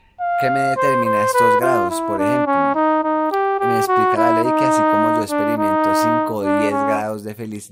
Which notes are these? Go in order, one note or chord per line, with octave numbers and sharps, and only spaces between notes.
F5
C5
C5
B4
F4
E4
D4
C#4
D#4
D#4
G4
G4
F#4
E4
D#4
D4
D#4
D4
C#4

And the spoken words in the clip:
¿Qué me determina estos grados? Por ejemplo, me explica la ley que así como yo experimento 5 o 10 grados de feliz